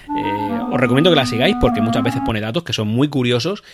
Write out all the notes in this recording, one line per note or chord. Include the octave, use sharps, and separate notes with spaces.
D4
D#4
D4
A#3
B3
B3
B3
A#3
A#3
C4
C#4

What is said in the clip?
Eh, os recomiendo que la sigáis porque muchas veces pone datos que son muy curiosos